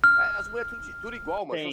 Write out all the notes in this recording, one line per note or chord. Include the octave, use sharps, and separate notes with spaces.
F6